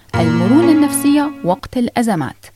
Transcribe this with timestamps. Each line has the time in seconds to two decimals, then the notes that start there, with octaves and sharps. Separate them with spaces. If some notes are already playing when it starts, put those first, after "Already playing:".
0.14 A#2
0.62 C#4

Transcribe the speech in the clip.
المرونة النفسية وقت الأزمات.